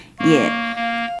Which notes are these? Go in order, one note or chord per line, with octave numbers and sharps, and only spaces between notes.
A#3 C#5
A#3 F5